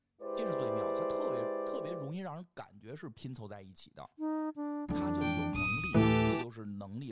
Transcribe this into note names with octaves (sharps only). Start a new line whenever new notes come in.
G#3 E4 G4 B4 C5 D5
D#4
D4
F2 E3 D4
G5
D1 D#6
D2 A2 E3 G4 A4 A5